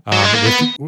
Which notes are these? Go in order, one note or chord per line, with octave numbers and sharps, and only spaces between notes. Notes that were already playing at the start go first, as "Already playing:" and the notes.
F#3
G#3
A#3
B3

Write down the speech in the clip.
um, with